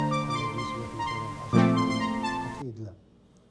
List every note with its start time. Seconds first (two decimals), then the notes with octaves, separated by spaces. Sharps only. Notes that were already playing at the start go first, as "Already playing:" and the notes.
Already playing: D3 A3 D4 C5 A#5
0.11 D6
0.30 D6
0.35 C6
0.58 C6
0.99 A#5
1.06 C6
1.53 A#2 F3 A3 C4 D6
1.76 C6
1.90 C6
2.00 A#5
2.23 A5